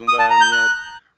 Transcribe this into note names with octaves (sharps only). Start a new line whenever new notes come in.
D#6
A5
A#5
G6
F#6